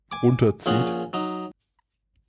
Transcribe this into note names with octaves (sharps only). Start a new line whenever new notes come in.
G#5 D6
A#1 A#2 C#4 G#4 F#5
F#3 D#4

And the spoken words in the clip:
runterzieht.